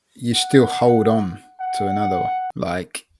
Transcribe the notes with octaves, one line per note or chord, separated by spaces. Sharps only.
F#5
F#5
F#5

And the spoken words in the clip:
you still hold on to another like